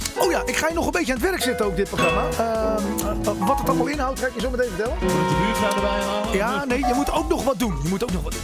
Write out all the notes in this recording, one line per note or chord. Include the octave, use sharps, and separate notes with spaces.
G4 B4 A#5
B4 F5
D#2 B3 C5 D#5 C#6 E7
G3 C#4 A#4
A3 B3 E4
A1
G#5 A#5 C#6
E3 B3 D#4 E4 B4
F#3 C4 A#4
D5 D#5 F5 F#5 C#6 D6
G5 C6
G#4 A#5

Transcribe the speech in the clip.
Oh ja, ik ga je nog een beetje aan het werk zetten ook, dit programma. Ehm, eh, wat het allemaal inhoudt, ga ik je zo meteen vertellen. Moet ik de buurvrouw erbij halen? Ja, nee, je moet ook nog wat doen. Je moet ook nog wat doen.